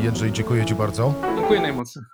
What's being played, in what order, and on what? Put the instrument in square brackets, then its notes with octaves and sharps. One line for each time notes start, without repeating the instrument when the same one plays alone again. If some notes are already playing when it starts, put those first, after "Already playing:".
Already playing: [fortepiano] E2 C#3 B3
F#3
A3
E3
E3
C#4
[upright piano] F#4
[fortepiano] A3 [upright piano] E4
[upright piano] A4
G4
[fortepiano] E3
[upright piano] G4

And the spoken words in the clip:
Jędrzej, dziękuję Ci bardzo. Dziękuję najmocniej.